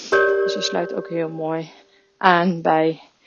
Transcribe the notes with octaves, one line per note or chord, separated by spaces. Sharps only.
G4 A#4 C#5 D5